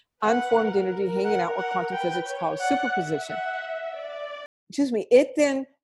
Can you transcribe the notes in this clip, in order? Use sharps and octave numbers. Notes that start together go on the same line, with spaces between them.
B4 F#5
A#4
A#4
F#5
F#5
B4 G5
C#5
D5 F#5
E5
F#5
D5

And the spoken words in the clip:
unformed energy hanging out what quantum physics calls superposition. Excuse me, it then